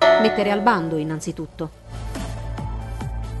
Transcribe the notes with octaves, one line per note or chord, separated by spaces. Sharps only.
F#3 D4 E5